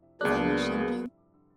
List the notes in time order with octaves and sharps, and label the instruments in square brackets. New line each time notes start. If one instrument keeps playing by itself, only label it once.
[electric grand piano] C#2 F#6 [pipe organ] F#3 A#3 B3 [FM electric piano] D4 [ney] G#4